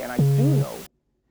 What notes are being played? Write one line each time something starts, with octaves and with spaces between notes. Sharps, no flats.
C#3